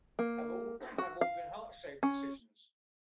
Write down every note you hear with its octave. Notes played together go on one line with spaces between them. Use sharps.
A#3
F#4
F5
C#4